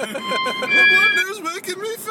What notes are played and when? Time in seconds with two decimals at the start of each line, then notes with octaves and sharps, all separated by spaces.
0.21 C6
0.69 G#6 D7